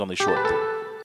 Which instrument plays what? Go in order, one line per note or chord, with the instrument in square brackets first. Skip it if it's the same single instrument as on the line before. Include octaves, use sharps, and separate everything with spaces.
[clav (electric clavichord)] G4
A5
B4
A4